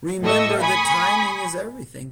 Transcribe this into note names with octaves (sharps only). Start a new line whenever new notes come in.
A2 A3 D#5 C#6 E6
G#5 B5 C#6 D#6